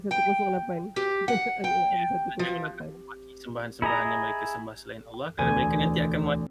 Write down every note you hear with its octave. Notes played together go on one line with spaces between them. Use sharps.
G5
G4
F#5
G5
F3
E4 G#4 D#5 A#5
E1 D2 A3 G#5